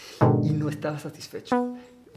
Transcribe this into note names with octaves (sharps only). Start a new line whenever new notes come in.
G#2 B2 D3 D#3 G#3
B3